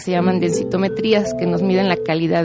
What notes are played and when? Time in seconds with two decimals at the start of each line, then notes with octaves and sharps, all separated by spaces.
0.10 B4
0.16 A2 G3 B3 A4
0.42 A4
0.52 B2 A3 C4 G4 B4
0.88 D2 D3 F3 A4
1.07 A4
1.24 D2 C3 F3 B3 C5 E5
1.42 A4 C5
1.61 B2 B3 C5
1.74 B4
1.88 A4